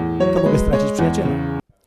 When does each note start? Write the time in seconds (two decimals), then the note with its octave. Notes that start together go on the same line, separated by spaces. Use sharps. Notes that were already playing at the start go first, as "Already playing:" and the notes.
Already playing: E2 A2
0.20 F#3 C#5
0.37 C#5
0.46 G#3 B4
0.73 G#3 C#5
0.99 E2
1.25 C#3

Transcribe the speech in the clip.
to mogę stracić przyjaciela.